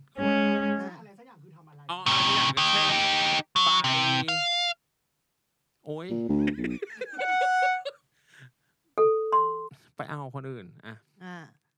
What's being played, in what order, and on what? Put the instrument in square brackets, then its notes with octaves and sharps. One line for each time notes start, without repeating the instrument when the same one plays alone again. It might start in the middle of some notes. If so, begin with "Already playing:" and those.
[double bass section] G#3 [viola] C#4
[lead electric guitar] A2 C3
D#3 G4
D#4 G4
F#3
C3
F5
[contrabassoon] A#2
D2
B1
[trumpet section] F#5
[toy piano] A4
C6